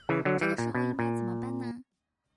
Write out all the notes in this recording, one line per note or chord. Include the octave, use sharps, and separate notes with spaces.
C#3 E3
D3 F#3
E3 G3
A#2
B2
A#2